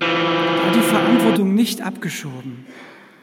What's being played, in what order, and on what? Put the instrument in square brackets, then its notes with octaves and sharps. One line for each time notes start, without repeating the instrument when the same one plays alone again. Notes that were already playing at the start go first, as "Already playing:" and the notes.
[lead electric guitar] E3 F3